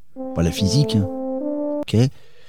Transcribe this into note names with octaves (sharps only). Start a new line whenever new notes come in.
C4
A3
C4
D4